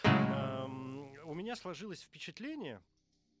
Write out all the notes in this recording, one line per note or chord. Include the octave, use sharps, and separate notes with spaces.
A2 C#3 F#3 G#3